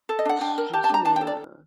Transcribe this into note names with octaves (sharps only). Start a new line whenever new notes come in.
A4
D#5
D4 F#5
D4 G5
A#4
G4 A5
A5
D4 A#5
D4 A5
G5
A4
D5